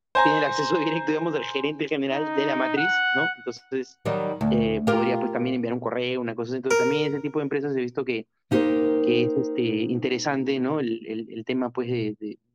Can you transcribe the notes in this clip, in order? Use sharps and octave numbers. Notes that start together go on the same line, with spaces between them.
C5 G#5 A#5
D#4
F#5
D#3 F#3 G3
D2
F4 G4 A#4
A#4
A#3 D#4 G4 A#4 C5